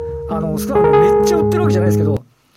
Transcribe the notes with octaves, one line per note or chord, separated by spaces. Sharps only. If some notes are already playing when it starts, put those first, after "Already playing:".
Already playing: D#2 A#4
C#2
G#3
G#3
C#2 G#4
A#4
C#2 G#4
G#3
G#2
G#2
G#2